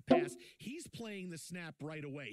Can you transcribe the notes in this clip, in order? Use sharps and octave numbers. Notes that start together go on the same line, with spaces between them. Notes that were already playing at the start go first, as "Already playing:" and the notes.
B3 C4 F4 F#4 E5